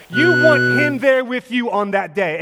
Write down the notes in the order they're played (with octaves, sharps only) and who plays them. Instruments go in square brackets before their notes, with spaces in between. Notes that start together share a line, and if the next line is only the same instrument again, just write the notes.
[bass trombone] B2 [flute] F#6